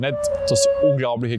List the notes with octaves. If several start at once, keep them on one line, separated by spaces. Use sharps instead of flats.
D5
C#5